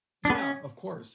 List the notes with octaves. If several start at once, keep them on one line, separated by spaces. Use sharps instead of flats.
D4
B3
C#4